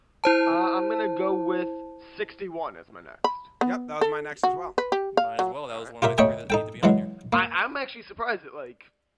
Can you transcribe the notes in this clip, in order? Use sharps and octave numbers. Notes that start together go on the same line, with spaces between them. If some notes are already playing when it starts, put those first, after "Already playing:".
E4 C5 A5
B5
B3
A4
F#4
B4
G4
F5
F#3
F4 G4 A#4 E5
D2 C#5 D#5 E5 G5 G#5
D#4 A4 G5
C#3 E3 F#3 G#3
A#3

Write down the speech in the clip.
Uh, I'm gonna go with 61 as my next. Yep, that was my next as well. Mine as well. That was Alright. one of my three that need to be on here. I, I'm actually surprised it like